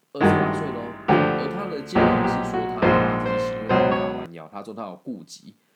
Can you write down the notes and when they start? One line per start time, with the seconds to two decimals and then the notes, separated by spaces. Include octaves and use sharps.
0.21 A1 G2 D#3 G#3 F#4
1.08 D2 D3 F3 G4
1.95 B1 A#2 F3 G#3 G4
2.24 G4
2.54 F#4
2.82 A#1 G#2 F3 G#3 C5
3.26 C5
3.69 C#2 B2 F#3 C5
3.91 C#5